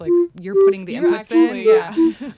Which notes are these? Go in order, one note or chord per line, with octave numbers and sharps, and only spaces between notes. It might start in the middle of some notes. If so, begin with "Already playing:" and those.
F4
G4
F4
E4
A4
E4